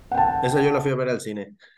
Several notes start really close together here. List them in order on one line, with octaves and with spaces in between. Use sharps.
F#5 G5 A5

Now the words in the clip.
Esa yo la fui a ver al cine.